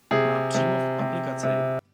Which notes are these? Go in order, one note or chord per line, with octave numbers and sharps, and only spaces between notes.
C3 G#4
C3
C3
C3